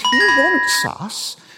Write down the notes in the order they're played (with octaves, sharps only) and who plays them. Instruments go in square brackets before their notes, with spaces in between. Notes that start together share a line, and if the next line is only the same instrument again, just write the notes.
[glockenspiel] B5
A#6
G#6
B5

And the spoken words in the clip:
he wants us,